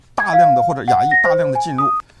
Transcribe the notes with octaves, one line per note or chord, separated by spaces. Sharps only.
G#6
F5
F#5
A#6
C5
G#5
D#6